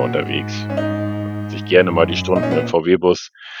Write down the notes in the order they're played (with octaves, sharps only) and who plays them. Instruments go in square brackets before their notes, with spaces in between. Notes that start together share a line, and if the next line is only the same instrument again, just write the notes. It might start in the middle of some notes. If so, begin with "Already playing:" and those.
Already playing: [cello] A#2 [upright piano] F#4
[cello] G#2
[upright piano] C#4
D#4
[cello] F#2
[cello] A#2 [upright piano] D#4
[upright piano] C#4
B3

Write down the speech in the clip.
unterwegs und hat sich gerne mal die Stunden im VW-Bus,